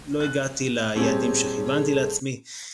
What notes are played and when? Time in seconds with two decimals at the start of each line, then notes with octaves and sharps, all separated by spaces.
0.20 F#6
0.95 D#1 C4 C#4 E4 G4 G#4
1.66 G#4 A4 A5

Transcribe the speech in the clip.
לא הגעתי ליעדים שכיוונתי לעצמי,